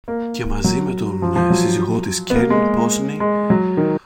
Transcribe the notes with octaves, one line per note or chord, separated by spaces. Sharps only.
A#3
F#3
F3
F3
F#3
B3
A#3
G#3
G#3
F#3
D#3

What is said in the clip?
και μαζί με τον ε, σύζυγό της Κεν Πόσνη